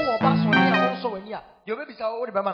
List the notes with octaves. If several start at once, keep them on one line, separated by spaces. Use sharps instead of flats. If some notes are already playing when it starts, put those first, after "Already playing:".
Already playing: E5
A2 E3
C3 F#3 G5
D#5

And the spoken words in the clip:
wowɔ oh, ɔba asoɔden oh, a ɔnsɔ w'ani a deɛ wobɛbisa wo oh, wode bɛma